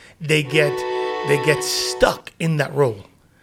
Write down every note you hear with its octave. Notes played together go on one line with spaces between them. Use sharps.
D#4 F#4 A4 B4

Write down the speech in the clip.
they get they get stuck in that role